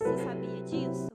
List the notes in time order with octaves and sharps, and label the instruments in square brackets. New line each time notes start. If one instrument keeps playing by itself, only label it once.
[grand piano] A4
C3 F#3 C4 E4 B4
C3 F#3 C4 E4